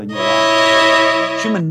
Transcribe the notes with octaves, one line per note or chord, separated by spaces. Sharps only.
E4 C#5 D#5